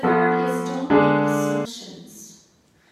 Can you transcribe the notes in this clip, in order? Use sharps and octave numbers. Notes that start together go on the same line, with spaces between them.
F3 B3 F#4 A4
D3 G#3 D4 G#4